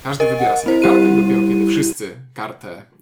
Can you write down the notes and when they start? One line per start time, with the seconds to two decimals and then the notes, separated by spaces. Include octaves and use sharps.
0.20 A#4 D#5
0.39 F#5
0.66 C4 E4 C5
0.82 G3 G4 D#7
1.25 E4